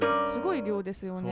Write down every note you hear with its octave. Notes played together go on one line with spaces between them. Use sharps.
G2 C#4 A#4 D5